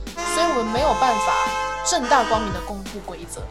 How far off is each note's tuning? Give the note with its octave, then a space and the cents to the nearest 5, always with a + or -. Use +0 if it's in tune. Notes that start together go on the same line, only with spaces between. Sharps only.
G#3 +0 D4 +35 F4 +0
A4 -30 C5 +0
B3 +0 D#4 +25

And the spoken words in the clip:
所以我们没有办法正大光明的公布规则。